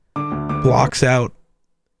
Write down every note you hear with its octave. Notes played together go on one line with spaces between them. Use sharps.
D3 D6
D2
D2 D6
B3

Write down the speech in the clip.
blocks out